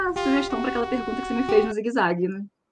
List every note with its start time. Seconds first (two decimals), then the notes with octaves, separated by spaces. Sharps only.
0.16 F4 G4
0.50 F#4
0.82 F#4
1.49 G4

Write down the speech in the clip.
sugestão para aquela pergunta que você me fez no zigue-zague, né?